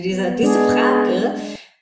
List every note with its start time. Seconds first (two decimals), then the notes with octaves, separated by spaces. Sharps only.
0.11 B3
0.43 G#3 D4 G#4 D5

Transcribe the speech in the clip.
Diese, diese Frage,